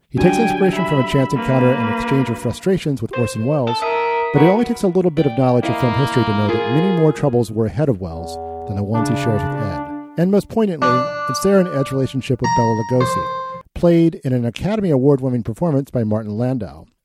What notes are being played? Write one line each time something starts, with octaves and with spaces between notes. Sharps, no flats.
D3 F#3 G3 G5 G#5
E5 B5
A#3 B4
C5
A4
A#4 E5 D#6
F#4 A#4 B4
D5 G5
A#3 E4 D#5 F5
F4 G#4 A#4
E2
C#3 D4
D4
A#5
C5